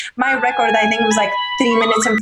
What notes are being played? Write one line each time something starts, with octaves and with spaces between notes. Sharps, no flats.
F#6
A5
G#5
B5
C#6
D#6
E6
B6